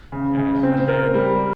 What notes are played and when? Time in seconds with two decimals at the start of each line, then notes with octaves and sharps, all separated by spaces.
0.12 C#3
0.37 C#3
0.63 C4
0.88 A#4
1.14 G3